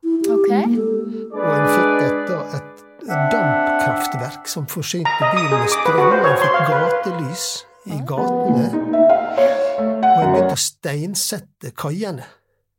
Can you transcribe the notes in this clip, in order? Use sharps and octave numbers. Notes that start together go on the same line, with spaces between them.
E4
G4
G#3
A#3
A4
G#3 D4 G#4 B4 D5
C4 D4 E5 F#5
A#5
D#5
D#6
G#4
D6
B4
F#4
C5
C#5
C6
F5
B4
B3
A#2
D#4
E5
F5
C#5
A3
F#5
F#2
C#5